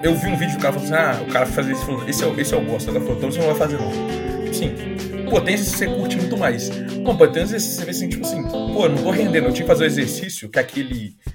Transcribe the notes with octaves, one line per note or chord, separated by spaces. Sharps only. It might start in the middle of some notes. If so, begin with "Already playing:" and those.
Already playing: D3 G5
G3
D3 G5
G3
D3
G3
D3
G3
C3
C3
A3
E3
C3 C5
C3
A3
E3
D3
A3
D3
A3
D3 B4
A3
D3
A3
C3 A4
C3
A3 G4
F#3
C3 F#4
C3
A3
F#3
B2
G3
B2
G3
B2 C4
G3
B2
G3
B2 B3
G3 B3
B2
G3
B2
G3
B2
G3
C3 C4
C3
A3
E3
C3
C3
A3
E3
A2 E4
A2
A3 C4
E3
A2 B3
A2 C4
A3 D4
E3 B3
D3 B3
D3 B3
A3
F#3
D3